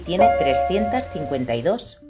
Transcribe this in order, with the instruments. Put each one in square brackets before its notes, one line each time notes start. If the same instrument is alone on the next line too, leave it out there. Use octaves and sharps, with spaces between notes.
[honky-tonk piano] C#5 F5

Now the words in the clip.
tiene 352